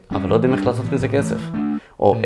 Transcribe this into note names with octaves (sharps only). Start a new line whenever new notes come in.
G3 C#4
E3
G3 B3 D4
A2
E3 B3
A2
E3 A3
E3
A3 D4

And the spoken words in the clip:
אבל לא יודעים איך לעשות מזה כסף. או mm.